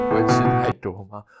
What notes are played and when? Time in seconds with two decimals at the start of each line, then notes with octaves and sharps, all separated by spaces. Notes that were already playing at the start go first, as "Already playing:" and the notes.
Already playing: A3 B3
0.11 A2
0.29 B2
0.45 B2